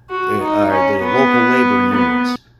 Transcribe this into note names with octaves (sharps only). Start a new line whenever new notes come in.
F#4
D#4
C#4
B3
B3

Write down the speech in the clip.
uh, the local labor unions.